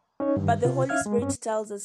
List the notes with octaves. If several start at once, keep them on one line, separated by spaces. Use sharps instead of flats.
C#4 D#4 C#5
G2 D#3
C3 F4
C#4 E5 F5 F6 G#6
G#3
G2 C4 C#4